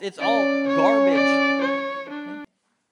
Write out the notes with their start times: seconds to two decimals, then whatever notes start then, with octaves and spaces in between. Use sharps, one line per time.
0.20 C#4 D5
0.68 C#5
1.14 D5
1.61 C#5
2.09 D4